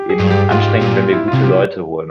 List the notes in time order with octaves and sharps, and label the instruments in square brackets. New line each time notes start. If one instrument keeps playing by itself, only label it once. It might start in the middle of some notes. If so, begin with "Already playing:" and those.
Already playing: [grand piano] G4
G#4
[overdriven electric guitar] G2
[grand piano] G4
[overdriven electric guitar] G#2 [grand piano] F4
[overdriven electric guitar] A#2
[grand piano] E4
F4
[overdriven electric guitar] C3
[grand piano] G4